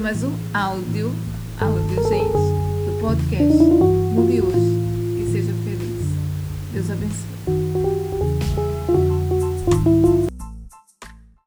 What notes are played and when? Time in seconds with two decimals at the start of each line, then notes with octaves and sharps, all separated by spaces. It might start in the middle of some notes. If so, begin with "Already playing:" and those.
0.14 A2 E3
0.88 A2 E3
1.61 G2 D#3 A4
1.97 A#4
2.05 A4
2.12 G#4
2.20 A4
2.35 F#2 D3 G#4
3.08 E2 C#3 E3
3.40 D4
3.50 D#4
3.60 E4
3.71 F4
3.81 G2 E3 F#4
4.18 F4
4.54 A2 E3 F4
5.28 A2 E3
6.01 F#2 D3
6.75 G#2 E3
7.47 F#2 D#3 F#4
7.75 F#4
7.84 G4
8.12 G4
8.21 E2 C#3 E3 G#4
8.57 G#4
8.89 F4
8.94 F2 D3 F#4
9.31 F#4
9.67 G#2 D#3 F4
9.86 E4
10.04 F4